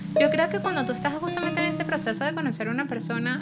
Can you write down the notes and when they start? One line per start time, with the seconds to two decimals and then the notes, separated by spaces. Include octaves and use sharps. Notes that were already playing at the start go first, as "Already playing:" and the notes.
0.16 D#5
0.64 F#4
1.27 F4
1.43 D#4
1.59 D#4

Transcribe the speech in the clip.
yo creo que cuando tú estás justamente en ese proceso de conocer a una persona,